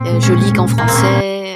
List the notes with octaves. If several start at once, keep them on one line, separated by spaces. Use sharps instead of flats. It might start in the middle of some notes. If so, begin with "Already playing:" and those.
Already playing: A#2 C4
G#3
C#4
A#2
A#2
A#3
A#2 C4
C#4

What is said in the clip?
Euh, je lis qu'en français.